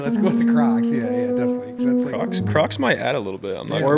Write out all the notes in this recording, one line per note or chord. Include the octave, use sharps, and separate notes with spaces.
A#3
G#3
A#3
B3
B3
B3
A#3
F#3
G#2